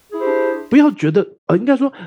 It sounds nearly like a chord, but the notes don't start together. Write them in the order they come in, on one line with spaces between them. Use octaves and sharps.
G#4 E4 C5 G4 D4